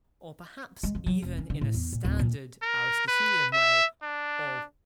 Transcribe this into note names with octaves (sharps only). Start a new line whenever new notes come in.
G#3
F2
F#3
F1
C#4
D3
A2
E2
A#2
D1
A#2
A#4
B4
E5
D4